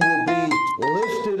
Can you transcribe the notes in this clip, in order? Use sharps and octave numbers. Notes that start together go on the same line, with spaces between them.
G#5
F4
C6
A#5
B5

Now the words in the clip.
will be lifted